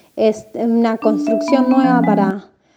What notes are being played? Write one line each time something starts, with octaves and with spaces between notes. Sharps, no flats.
D4
E5
B3
C#4
F3
G#3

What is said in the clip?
es una construcción nueva para,